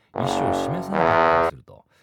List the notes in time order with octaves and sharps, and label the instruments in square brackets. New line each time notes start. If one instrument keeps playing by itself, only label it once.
[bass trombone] F#1
E2